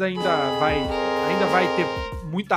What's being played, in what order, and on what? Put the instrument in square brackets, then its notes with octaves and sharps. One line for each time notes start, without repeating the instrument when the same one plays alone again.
[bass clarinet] F2 [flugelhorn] G#4 [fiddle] B5
[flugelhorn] G#4 [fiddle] A#4 C5